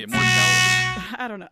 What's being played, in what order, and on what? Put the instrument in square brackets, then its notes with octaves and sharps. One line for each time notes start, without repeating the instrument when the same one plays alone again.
[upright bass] B1 A3 [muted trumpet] F#4